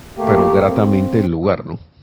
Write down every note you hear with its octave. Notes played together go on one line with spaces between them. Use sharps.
A3 A#3 G4
C4